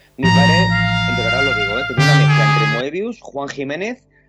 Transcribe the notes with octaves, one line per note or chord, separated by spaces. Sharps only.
A1 F3 A#5
F5
D3 G4
G#4